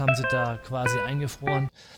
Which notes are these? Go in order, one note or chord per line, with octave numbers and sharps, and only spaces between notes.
E5
C5
B4
G4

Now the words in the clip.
haben sie da quasi eingefroren.